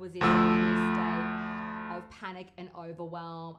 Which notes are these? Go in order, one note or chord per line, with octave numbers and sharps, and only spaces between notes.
D2 F3 A3 E6